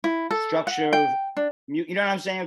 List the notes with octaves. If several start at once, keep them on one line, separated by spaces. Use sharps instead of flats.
E4
A4
F#5
G5
D4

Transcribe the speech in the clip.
structure of mu- you know what I'm saying?